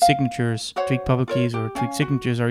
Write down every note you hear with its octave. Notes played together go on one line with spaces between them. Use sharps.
F5
F#4 C5 C#5 F#5
F4 A#4 C#5
G4
C#4 F5 G#5
F#4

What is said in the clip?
signatures, tweaked public keys, or tweaked signatures are